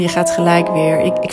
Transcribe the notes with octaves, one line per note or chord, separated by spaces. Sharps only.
E4 D5
G#3 B3 B4 C5
F3 G#3 D#4 D#5
B2 A#3 C4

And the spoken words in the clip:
je gaat gelijk weer. Ik, ik